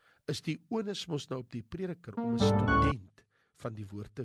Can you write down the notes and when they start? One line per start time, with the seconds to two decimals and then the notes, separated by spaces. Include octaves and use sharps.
2.17 A#3
2.39 B1 G#2 G3 D4 A4
2.67 A1 D2 A2 C#4 C#6 F#6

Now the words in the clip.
is die onus mos nou op die prediker om 'n student van die woord te